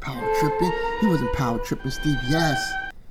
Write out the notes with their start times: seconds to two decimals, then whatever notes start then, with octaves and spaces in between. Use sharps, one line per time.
0.15 A4 C5
0.60 A#4 A#5
0.95 B4
1.84 G5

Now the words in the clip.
power tripping. He wasn't power tripping, Steve. Yes,